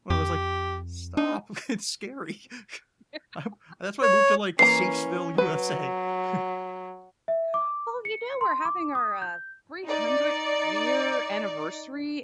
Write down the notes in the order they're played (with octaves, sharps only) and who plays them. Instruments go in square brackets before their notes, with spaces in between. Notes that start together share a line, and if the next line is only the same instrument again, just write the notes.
[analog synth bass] F2 [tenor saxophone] G4
[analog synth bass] D4 [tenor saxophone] D#4
[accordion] C#5
[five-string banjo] E3 A#3 A#5 [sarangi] C#4 [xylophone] C7
[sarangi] F#3 [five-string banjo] B4
[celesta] E5
D6
C#7
C6
D6
D#6
G6
[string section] D#4 D5